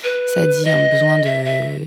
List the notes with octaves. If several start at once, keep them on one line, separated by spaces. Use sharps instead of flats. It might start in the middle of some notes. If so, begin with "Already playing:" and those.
B4
D#5
E5
E5